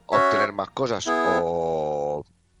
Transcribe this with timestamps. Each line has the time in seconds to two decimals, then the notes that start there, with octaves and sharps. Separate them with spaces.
0.12 C#4 F#4 C#5 E5
1.06 B3 E4 G#4